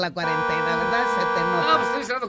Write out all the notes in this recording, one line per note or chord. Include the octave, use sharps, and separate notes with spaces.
A#3 B4 G5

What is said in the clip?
la cuarentena, ¿verdad? Se te nota. No, pues estoy cerrando